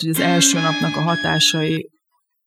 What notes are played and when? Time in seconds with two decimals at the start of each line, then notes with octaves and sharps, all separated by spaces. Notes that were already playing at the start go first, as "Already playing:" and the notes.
0.14 C#4 C5
0.52 D4 G#5
1.08 G#6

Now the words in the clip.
hogy az első napnak a hatásai